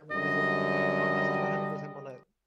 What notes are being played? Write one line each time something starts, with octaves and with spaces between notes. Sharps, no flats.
F#2 D3 G3 D#5